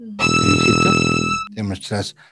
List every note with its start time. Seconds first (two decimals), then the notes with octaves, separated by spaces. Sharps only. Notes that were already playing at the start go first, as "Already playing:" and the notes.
0.21 E1 E6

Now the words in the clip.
Ерөнхийдөө. Тийм учраас